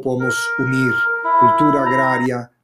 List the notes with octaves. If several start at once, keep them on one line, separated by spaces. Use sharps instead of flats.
A#4
E4
A#5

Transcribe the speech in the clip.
podemos unir cultura agraria,